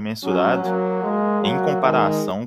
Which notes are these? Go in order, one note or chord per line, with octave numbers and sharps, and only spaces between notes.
F#3 C#4
F#3 A#3
G#3
F#3
D#3 G#3